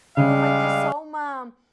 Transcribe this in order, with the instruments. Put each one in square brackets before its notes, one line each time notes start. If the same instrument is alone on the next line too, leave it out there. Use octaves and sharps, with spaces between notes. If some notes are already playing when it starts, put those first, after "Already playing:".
[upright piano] C#3 [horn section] G3 G#3 F5